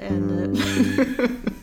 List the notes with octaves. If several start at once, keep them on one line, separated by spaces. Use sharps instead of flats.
G2